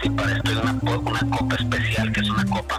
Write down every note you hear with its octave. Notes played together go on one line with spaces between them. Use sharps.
A2 C#4
A2
A2 C#4
A2 C4
A#2 D4
A#2
A#2 C#4
A#2 C4
A2 B3
A2
A2 A3
A2 G#3
B2 G3